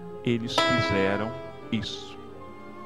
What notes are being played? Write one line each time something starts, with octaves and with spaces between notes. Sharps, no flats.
E4